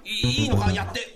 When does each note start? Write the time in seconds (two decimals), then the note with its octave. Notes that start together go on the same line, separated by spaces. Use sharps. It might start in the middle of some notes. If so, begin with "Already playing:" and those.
0.23 B2
0.38 A2
0.52 G2
0.66 F#2